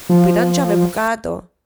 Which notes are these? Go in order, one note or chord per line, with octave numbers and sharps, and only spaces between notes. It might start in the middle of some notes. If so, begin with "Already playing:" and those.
F3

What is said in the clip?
που ήταν τζάμε που κάτω